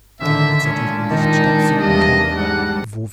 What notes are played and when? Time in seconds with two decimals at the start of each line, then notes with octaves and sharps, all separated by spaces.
0.20 D3 D#3 E5
0.64 A#2 G#3 C#4 D4
1.10 D#3 D#4
1.80 E2 G3 A#3 D#5
2.37 G#2 G3 F#5